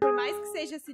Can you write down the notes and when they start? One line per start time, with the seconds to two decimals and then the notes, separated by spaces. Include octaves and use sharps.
0.02 G#4